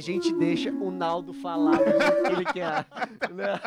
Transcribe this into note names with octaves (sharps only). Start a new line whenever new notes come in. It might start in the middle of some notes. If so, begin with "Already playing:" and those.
F4
E4
D4
C#4
A#3
C#4
D4
E4
C#5
D5
D5
F4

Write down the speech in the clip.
gente deixa o Naldo falar do jeito que ele quer.